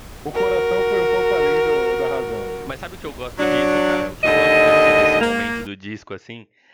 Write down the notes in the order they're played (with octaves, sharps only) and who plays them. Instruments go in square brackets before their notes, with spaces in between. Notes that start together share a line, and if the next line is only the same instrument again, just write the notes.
[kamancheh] F#4 A#4
[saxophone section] F#3 D4
D#2 D3 D#5
A#3